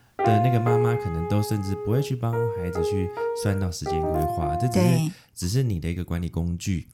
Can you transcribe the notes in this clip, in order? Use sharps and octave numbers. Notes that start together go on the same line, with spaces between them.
G4
F4
G#4
A#4
G#4
A#4
G4
D#4
F4
F4